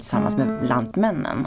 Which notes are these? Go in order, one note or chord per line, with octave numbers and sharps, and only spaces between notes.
G#3
A3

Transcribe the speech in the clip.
tillsammans med Lantmännen.